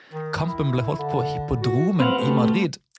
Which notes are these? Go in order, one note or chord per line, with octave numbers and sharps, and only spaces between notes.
D#3
E4
D3
F#4
C4 B4 F5 F#5
A3 G4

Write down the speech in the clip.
Kampen ble holdt på Hippodromen i Madrid,